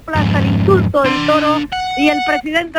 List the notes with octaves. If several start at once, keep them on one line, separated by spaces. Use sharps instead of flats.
F2 G#2
D4 C6
F#5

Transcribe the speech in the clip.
plaza el indulto del toro y el presidente